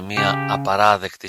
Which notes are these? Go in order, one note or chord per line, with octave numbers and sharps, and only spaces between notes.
C#3 G4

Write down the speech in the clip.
μια απαράδεκτη